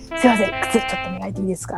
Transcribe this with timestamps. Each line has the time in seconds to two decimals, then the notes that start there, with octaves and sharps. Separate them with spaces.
0.12 E4
0.52 C4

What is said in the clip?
すいません、靴ちょっと磨いていいですか？